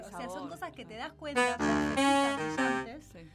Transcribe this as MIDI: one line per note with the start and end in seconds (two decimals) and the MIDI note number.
1.36 1.51 59
1.60 1.92 38
1.97 2.33 61
2.37 2.53 51
2.57 2.81 48